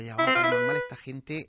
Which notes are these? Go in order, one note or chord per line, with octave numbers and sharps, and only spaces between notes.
E4
C4
F4
E4
B4